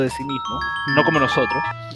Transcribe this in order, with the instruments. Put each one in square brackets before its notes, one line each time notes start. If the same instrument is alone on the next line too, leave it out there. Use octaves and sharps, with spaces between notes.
[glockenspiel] A#5
E6
C#6
G#6
G7
A6
D6
G#5
A#5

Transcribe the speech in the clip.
de sí mismo, no como nosotros,